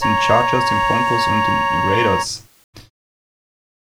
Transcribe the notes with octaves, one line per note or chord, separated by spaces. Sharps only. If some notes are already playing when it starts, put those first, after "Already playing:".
C#5 A#5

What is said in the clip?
den Chargers, den Broncos und den Raiders.